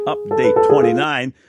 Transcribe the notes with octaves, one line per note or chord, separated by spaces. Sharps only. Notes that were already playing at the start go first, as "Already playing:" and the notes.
Already playing: G#4
A4
B4
A4
G#4
F4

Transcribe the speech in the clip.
Update 29,